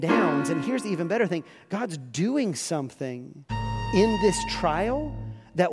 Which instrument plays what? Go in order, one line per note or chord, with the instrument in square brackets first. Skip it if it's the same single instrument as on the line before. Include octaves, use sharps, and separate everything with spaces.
[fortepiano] A#3 C#4 D4 F4
[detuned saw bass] F#1 [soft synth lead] A2 [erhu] A#5